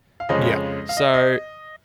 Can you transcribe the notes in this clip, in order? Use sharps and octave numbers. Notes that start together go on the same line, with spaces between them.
F5
F2 C#3 F3 G#3 C#4 D#5
F5
D#5
D#5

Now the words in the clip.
Yeah. So,